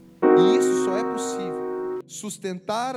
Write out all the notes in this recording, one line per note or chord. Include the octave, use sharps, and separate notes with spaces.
C4 D#4 F#4 A#4